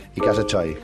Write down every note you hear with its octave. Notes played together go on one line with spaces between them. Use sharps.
D#4 G#4 C5 D6